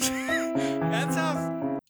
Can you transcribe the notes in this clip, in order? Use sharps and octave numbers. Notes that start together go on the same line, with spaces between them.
C4
E4
C#3
E3
C4
E4
C#3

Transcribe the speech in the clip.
Ernsthaft?